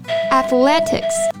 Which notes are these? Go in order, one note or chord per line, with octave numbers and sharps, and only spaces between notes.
E5
E5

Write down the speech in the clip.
athletics.